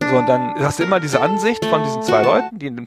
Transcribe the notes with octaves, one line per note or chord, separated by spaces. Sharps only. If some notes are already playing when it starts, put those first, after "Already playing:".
D4
A#4
A4
A3
F#4
A5